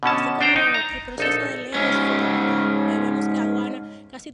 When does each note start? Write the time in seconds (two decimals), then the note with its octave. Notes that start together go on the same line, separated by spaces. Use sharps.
0.03 B2 D3 C#4 A5
0.41 D4 C5 D5 G5 A#5
0.56 D#4
0.74 A#5
1.18 A#1 D#4 A4
1.74 G#2 C#4